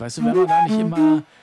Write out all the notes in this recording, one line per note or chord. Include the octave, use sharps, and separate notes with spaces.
A#3
F#4
G#5
A3
D#4